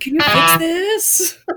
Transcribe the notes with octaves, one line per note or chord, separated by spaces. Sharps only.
D4
G#3
E3